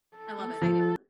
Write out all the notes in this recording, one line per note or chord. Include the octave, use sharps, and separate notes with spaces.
A4
F3